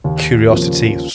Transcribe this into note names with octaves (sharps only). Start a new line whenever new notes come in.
D#2
C#3 F3 A#3